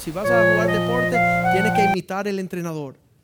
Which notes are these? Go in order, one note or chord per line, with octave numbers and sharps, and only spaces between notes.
A#2 F3 C#5
D#5
A#2 F3 F5
F#5
G5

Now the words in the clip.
Si vas a jugar deporte, tienes que imitar el entrenador.